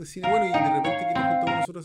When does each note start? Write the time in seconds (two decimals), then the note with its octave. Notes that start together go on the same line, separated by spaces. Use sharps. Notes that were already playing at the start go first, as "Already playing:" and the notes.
0.23 A#4 F5
0.53 D#4 G5
0.84 C#5 F5
1.15 C4 F5
1.46 A#4 F5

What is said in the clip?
de cine. Bueno, y de repente que nos juntamos nosotros